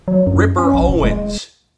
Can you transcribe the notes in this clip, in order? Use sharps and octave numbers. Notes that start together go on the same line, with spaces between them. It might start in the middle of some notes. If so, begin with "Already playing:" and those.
F#3
F#2
C#4
A#1
D#1
G#3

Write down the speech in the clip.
Ripper Owens,